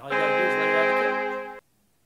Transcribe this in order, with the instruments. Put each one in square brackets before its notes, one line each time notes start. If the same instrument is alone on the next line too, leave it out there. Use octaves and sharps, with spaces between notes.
[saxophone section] G#3 C4 C5